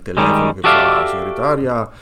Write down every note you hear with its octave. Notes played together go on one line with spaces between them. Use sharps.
D#3 G3 G#3
F#4 G4 A4 D5 E5 F5